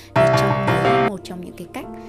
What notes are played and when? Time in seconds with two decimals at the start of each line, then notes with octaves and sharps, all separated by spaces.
0.16 C2 E5
0.33 C2
0.50 C2
0.68 C2
0.85 C3 F5